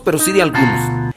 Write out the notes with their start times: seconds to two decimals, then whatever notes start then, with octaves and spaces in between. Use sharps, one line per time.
0.19 D#4
0.53 D2 B2 F4 F#5 A5 A#5